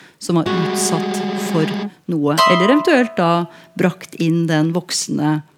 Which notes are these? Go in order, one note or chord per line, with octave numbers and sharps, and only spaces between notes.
G3 G#3 F#4
E5 B5 C6 D#6